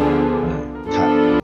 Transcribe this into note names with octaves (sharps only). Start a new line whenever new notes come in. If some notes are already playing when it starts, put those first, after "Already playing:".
Already playing: D3 F3 B3 D4 G#4
F3 B3 D4 A4